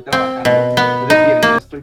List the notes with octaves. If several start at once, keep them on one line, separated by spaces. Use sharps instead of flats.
C4
B2
B3
D#4
A#3